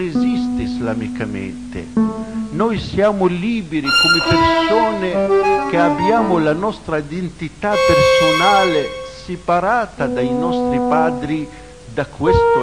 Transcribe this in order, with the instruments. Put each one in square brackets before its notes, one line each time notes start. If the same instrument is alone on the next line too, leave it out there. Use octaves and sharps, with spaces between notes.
[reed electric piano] B3
A3
[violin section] F6
E4
[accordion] G3
G4
G#5
C#4
D4
A#5
A2
[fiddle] C5 C#6
[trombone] B3
A#4